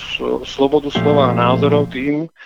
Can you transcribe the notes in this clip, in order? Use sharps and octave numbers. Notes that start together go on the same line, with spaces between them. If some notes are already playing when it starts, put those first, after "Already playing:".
A#2 F3 A3 C#4 F4 G4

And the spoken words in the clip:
slobodu slova a názorov tým,